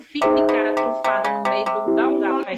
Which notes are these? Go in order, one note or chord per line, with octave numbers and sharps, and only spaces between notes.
C3 D#4 G#4 C5 E5
B2
C3
C3
C#3
C3
C3
C4 E4 G4 C5